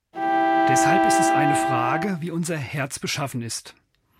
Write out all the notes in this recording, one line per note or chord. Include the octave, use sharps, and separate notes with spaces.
E4 G4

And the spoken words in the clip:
Deshalb ist es eine Frage, wie unser Herz beschaffen ist.